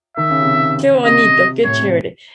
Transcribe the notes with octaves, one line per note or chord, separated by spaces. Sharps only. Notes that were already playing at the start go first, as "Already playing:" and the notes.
D#3 E5
C#3
C3
C#3
C3 D#5
A2 C#5
C3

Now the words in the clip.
Qué bonito, qué chévere.